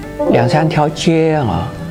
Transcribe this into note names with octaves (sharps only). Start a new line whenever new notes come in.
D4
F3
A3
F3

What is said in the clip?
两三条街啊，